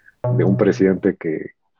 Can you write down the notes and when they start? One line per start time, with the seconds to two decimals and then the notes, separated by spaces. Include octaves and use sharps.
0.24 B2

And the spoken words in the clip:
de un presidente que,